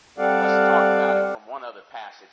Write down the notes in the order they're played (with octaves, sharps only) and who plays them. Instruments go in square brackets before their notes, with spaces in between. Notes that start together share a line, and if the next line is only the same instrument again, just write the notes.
[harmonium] G3 C4 A4 D5 F5 F#5